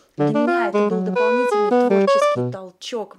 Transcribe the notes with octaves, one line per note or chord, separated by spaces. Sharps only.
D3
D4
F4
G#3
F#3
B4
G#4
B3
G3
C#5
D5
B2